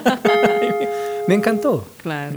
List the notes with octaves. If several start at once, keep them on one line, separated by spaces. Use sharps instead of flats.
G#4 F5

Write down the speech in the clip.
Y me, encantó. Claro.